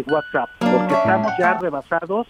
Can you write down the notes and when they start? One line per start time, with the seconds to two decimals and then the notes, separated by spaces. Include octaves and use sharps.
0.09 F#6
0.61 F#3 A#3 D4 F5
0.89 C#4 D4 E5
1.05 A2 A3
1.24 F#5 G5
1.43 A3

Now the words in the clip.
WhatsApp, porque estamos ya rebasados.